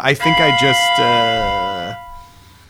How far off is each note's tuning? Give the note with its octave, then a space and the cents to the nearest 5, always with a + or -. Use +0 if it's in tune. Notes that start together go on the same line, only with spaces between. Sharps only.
F5 +0 B5 +0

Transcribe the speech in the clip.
I think I just uh